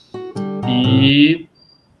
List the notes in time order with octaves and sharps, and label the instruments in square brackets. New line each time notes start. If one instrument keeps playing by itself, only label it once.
[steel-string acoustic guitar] F#4
D3 G3
D2 B2 G3 F#5 A#5
F#2 A2 F#3 C#4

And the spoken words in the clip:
E